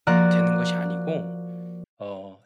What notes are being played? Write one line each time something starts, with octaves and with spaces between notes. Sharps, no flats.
F3 A#3 F#4 D5 A#5 F#6